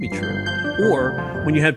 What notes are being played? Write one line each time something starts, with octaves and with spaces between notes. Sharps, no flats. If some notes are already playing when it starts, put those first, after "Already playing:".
Already playing: G1 F3 C7
G2
G6
G1
F3 G6
D4
C3
D2
F3
G1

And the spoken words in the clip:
be true or when you have